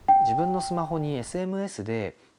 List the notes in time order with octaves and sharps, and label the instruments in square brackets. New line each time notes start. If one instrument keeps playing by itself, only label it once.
[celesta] G5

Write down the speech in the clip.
自分のスマホに SMS で